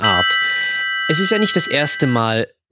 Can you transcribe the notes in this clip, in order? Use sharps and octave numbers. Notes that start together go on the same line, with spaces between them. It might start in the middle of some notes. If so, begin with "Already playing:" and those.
E6 G6 B6 F#7